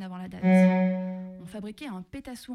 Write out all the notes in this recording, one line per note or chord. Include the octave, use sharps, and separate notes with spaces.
F#3